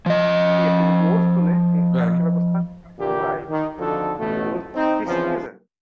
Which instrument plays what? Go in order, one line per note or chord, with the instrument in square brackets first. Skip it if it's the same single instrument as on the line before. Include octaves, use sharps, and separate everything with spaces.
[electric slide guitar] F3 D#5
[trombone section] A#2 D3 E3 A#3 G4
D#3
F2 D3 F3 D#4 F#4 A4
A1 B2 A3
C4 D#4
E2 C#3 E3 F3